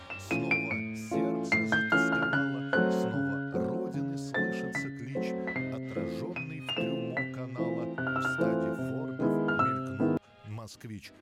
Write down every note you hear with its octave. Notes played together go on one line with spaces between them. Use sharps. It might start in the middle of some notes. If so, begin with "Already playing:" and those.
E7
E3 A3 C#4 F4 D#7
D7
A2 C#7
E3 A3 C#4 F4
A2 C7
G6
E3 A3 C#4 F4 F6
F6
F6
C#3 F#6
F#3 A3 C4 F#6
C#3
F#3 A3 C4
C#3
F#3 A3 C4 A6
C#3 B6
F#3 A3 C4
B6
C3 C7
E3 A3 C4 F4
C3 D#7
F7
E3 A3 C4 F4 E7
C3 B6
E3 A3 C4 F4
C3 F#6
F6
E6
F6
E3 A3 C4 F4
C3
D#3 G#3 B3 E4
F6
C3 E6
D#3 G#3 B3 E4